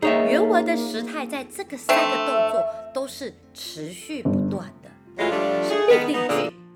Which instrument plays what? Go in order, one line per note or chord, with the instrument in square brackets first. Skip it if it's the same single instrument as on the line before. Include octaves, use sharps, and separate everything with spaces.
[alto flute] A#3 [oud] D#4 [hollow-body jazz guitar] G#4 C#5 E5
[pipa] A3 C4 D4 [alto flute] E5
[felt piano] G1
[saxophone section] E3 F#3 G#3 A3 F4
F3 G3 A3 D4 F4
A3 G#4
D#3 G#3 B3
B3 D#4
A#2 D3 D4 F4 G#4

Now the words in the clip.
原文的时态在这个三个动作都是持续不断的，是命令句，